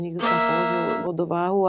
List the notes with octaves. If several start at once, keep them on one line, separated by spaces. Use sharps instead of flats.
A#3 E5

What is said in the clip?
niekto tam položil vodováhu